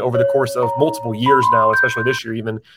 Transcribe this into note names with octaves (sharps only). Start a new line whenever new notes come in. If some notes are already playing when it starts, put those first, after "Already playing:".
C#5
A#5
B5
C6
G6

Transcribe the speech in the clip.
over the course of multiple years now, especially this year, even